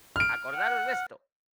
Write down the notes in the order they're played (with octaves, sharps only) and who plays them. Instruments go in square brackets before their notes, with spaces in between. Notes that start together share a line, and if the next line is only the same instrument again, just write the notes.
[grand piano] F6 D7
[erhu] F#5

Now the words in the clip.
Acordaros de esto,